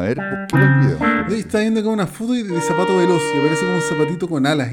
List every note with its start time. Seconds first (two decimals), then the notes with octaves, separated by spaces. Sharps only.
0.18 G3
0.53 C#3 C4
1.01 A3 A#3 D4
2.52 D4 A#4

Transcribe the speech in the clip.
ver, busquemos el video. Espérate. estaba viendo acá una foto de, de zapato veloz y aparece como un zapatito con alas